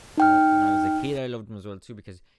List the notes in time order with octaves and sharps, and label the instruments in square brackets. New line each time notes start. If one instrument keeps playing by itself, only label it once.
[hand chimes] D#4 G5 F6